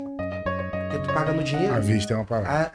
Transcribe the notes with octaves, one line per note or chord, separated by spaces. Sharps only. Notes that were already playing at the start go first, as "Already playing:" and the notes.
Already playing: C#4
F#2 D#5
D#5
F#2 C#5
C#5
F#2 D#5
D#5
C#3
C#5
C#3 D#5
C#4 F#5
G#3